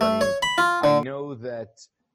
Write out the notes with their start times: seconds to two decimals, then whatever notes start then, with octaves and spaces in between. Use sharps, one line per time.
0.01 A3
0.21 C#5
0.43 B5
0.58 F4
0.84 D3